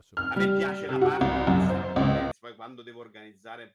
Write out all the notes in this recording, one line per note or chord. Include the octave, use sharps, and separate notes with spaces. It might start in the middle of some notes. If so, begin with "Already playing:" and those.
F6
G3
C3
F#4
C2
F#2
C5
C#2